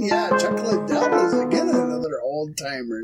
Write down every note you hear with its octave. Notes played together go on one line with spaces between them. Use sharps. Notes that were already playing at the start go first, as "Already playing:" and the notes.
Already playing: G#3
F4 A5
G#3 C5
G#3
G#3
D4
B4
F4 A4
B3
E4
B3